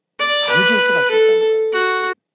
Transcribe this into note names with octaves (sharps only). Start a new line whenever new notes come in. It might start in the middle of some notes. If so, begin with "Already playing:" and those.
D5
B4
A4
F#4